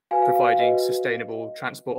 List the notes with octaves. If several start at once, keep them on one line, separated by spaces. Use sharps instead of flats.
F#4 B4 F5 G#5
F5
F5
F5
F#4 B4 D#5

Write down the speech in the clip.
providing sustainable transport